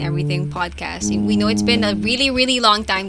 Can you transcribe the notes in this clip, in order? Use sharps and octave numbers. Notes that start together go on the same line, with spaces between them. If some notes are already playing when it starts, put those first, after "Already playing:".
Already playing: D3
G#2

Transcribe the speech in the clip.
Everything podcast. We know it's been a really, really long time.